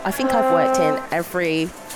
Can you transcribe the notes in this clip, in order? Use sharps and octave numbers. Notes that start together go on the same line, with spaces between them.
C4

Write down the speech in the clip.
I think I've worked in every